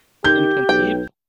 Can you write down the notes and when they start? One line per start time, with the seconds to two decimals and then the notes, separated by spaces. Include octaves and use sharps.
0.24 D#3 G4 G6
0.69 B1 G5